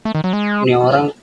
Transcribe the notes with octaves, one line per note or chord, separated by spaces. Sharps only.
A3
D#3
F#3
G#3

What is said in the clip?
nih orang